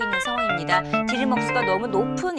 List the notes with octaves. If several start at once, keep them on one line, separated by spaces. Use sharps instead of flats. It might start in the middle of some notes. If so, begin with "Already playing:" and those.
A#4
C5
D5
E5
D3 F5
E5
A3 E5
F5
G5
D3 A#4
C5
A#4
C4